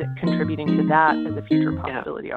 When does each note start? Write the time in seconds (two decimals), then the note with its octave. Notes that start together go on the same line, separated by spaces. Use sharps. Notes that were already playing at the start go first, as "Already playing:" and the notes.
0.02 C3
0.24 F3 A#3 D#4
0.44 G#2
0.66 F3 G#3 C4 D#4
0.87 D#3
1.08 A#3 D#4
1.30 G#2
1.51 D#3 C4 D#4
1.72 F2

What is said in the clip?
contributing to that as a future possibility yeah.